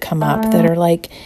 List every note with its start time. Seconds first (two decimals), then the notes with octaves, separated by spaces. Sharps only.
0.21 A3